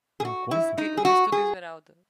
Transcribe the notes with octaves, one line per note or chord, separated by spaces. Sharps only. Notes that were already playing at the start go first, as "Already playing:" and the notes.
G#4
F#4
E4
D#4
G#4
F#4
G#4